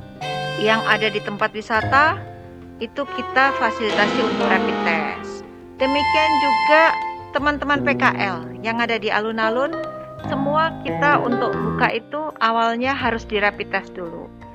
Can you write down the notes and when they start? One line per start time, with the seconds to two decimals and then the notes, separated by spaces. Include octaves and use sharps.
0.21 D3 C5 F#5
1.80 G#2 F5 G#6
3.03 F#4 C#6
3.40 E4 C5
3.90 A#2 E3 G#3 C4 A#4 E5
4.41 A#3 D#4 F#4 A4
4.78 G4
5.81 A5 C6
7.75 B2
9.43 E4
9.73 D#5
10.24 G#1
10.88 E3
11.12 C#3
11.32 G4
11.53 E2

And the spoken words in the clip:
yang ada di tempat wisata itu kita fasilitasi untuk rapid test. Demikian juga teman-teman PKL yang ada di alun-alun, semua kita untuk buka itu awalnya harus di rapid test dulu.